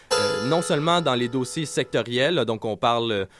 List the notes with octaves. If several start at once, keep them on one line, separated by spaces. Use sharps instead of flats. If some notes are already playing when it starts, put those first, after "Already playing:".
G#4 A4 B4 F5